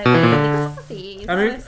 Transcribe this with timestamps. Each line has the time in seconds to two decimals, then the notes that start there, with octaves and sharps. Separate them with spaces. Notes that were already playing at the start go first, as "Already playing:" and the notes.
0.05 B2
0.14 E3
0.23 A#2
0.32 D3